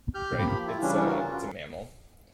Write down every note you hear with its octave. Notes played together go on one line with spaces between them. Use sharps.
G4 F6 G6
F3 A#3 G4 B5
E4 F4
C#3 E3 G3 C#4 D4
C#3 F#4 A#4
F4